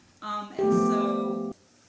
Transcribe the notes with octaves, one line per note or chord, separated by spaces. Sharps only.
F3 A3 B3 G4